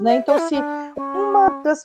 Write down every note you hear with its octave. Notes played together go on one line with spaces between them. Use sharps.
E5
D5
E4
D4
C#4